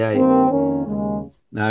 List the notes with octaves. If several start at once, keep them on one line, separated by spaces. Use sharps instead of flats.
G2 D#3 A#3 C4
F2 D#3 A#3 C#4
D#2 C#3 G#3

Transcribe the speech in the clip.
ay. A